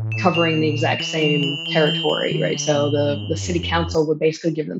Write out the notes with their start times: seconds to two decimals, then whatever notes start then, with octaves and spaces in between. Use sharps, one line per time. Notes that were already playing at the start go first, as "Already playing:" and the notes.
Already playing: A2
0.12 E7
0.35 A#2 F7
1.00 E3 F#7
1.22 F7
1.43 F#7
1.66 G7
1.87 G7
2.09 F#7
2.31 D#3
2.53 D3
2.75 A#2
2.97 A2
3.13 G#2
3.30 G2
3.47 F2
3.63 F2 F#7